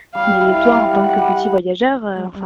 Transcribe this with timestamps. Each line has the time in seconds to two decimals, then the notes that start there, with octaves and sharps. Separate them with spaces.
0.15 G3 F5
0.41 E4
0.53 F5
0.67 G3
0.92 G3 F#5
1.18 G3